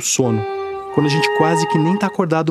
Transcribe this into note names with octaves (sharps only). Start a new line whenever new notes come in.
G4
G#4 A#5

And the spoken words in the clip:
sono, quando a gente quase que nem tá acordado